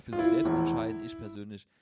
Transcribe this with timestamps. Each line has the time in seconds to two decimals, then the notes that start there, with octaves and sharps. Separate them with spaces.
0.13 F4
0.19 E4
0.44 F1 E2 E3